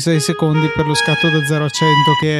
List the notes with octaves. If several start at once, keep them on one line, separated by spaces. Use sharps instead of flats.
G#4
A#4
G#5
B5